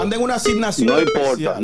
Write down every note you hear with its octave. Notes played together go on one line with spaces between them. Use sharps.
G#4
B4
A#4
A4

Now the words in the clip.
Anda en una asignación No importa, especial.